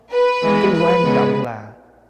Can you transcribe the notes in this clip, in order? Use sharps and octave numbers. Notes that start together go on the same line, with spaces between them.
B4
E3 G#3 B3
B4
C#3 G#3 B3